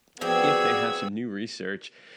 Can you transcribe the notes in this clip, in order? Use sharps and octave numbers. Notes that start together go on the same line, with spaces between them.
F3 B3 C4 F#4 G#4 D5 E6 G#6